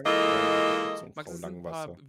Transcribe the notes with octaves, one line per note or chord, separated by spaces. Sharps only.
E3 G#3 A#3 F4 A4 D#5